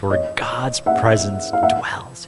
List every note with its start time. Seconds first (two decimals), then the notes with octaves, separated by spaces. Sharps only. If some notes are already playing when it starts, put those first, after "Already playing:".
0.10 C#5 D#5
0.86 E5 F#5
1.53 F5
1.63 E5 F#5